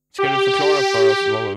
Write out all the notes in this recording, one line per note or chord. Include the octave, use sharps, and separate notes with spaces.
G4